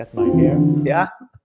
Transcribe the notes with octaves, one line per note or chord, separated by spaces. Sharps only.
F4
C4
E3
D3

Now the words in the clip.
at my hair. Yeah.